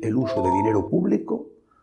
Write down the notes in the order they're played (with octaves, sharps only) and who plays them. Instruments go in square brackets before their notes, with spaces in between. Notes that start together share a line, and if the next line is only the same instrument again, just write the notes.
[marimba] E5
C5
A5
A#5
A5